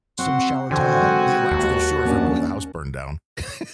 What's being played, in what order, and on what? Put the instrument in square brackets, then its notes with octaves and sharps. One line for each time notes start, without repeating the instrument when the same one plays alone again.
[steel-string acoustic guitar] C4 [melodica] F#4 F#5 C6
[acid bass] D3 [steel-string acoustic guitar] E3 [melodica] C4 C5 G#5 [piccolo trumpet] F#4
[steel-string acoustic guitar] G#3 B4
[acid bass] D#2 [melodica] A5
[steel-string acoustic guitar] A#3 C#4 D4